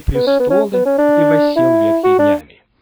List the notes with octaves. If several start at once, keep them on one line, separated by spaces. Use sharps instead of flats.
B3
C#4
B3
C#4
B3
C#4
D4
E4
F#4
D4